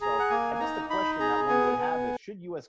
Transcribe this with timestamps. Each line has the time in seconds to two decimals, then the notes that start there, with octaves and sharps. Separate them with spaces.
0.01 G#4 A#5
0.19 F#5
0.30 A#3 G#5
0.55 G#5
0.60 D#4 A#5
0.90 D#4 B5
1.20 G#4 A#5
1.49 B3 G#5
1.78 B3